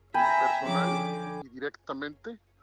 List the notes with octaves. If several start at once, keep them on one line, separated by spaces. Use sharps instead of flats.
E5 G5 G#5 A#5 B5
C#3 F3 D6
D3